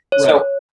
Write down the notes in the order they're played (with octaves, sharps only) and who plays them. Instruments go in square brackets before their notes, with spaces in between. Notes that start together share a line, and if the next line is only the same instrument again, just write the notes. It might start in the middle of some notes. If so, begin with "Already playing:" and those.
[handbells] C#5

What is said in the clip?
Right. So